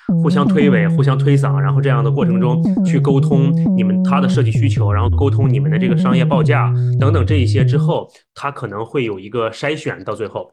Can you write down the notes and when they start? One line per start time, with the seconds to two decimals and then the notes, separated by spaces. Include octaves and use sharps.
0.09 E3
0.31 F#3
0.46 F#3
0.61 F#3
0.76 E3
0.98 C#3
2.21 E3
2.32 F#3
2.43 D#3
2.54 E3
2.65 F#3
2.77 F#3
2.88 E3
2.99 C#3
3.10 C#3
3.21 D#3
3.32 D#3
3.43 E3
3.66 F#3
4.34 B2
4.44 A2
4.55 A2
4.66 G#2
4.77 G#2
4.92 F#2
5.06 E2
5.21 G#2
5.33 A2
5.44 B2
5.55 C#3
5.66 D#3
5.77 F#3
5.89 D#3
6.00 F#3
6.11 E3
6.22 D#3
6.33 D#3
6.44 B2
7.00 G#2
7.14 F#2
7.29 F#2
7.44 G#2
7.59 B2
7.74 D#3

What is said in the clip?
互相推诿、互相推搡，然后这样的过程中去沟通你们他的设计需求，然后沟通你们的这个商业报价等等这一些之后，他可能会有一个筛选到最后。